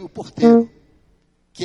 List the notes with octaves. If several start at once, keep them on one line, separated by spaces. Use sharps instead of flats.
A#3